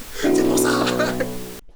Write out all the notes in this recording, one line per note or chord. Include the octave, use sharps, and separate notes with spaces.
B1 D4 E4 F#4